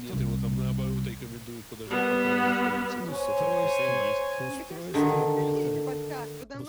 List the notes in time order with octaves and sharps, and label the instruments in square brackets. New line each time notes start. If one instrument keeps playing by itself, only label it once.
[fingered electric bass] C2
[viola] G3 B3
[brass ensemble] C5 C#5 G#5
[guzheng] D3 D#3